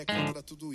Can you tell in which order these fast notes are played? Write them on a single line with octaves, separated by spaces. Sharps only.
G#3 G#2 F3 D3